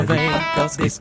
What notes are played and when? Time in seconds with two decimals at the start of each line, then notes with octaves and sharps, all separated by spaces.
0.18 B3
0.29 D#4
0.40 E4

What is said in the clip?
veikals, es